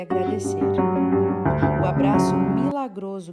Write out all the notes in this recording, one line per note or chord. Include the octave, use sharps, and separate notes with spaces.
G2 F#4 F#5
G2
G2
G2
F#3
C#4
G2
G2
D2
D2
D2
C#3
F#3
C#3
C#3